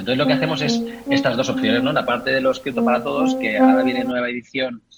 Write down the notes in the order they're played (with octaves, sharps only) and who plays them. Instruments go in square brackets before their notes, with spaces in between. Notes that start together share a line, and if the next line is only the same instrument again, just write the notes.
[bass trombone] C4
A#3
C#4
C4
A#3
C4
C4